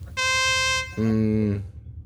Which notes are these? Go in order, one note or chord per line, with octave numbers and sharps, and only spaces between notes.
C5